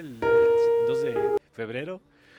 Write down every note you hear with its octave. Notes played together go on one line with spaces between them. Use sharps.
A#4
G#4